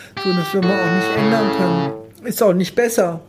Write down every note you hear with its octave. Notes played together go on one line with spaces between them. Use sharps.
G4
A2 F#4
C#3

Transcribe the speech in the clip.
so, das wir wir auch nicht ändern können. Ist auch nicht besser.